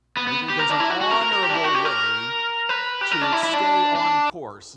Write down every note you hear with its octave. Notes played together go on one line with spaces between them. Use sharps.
B3
B3
G4
A#4
D4
E4
F#4
F#4
A#4
A#4
A#4
G4
D4
E4
F#4
G4
A#4
B4
G4
A#4
D4
E4
E4
D4
D4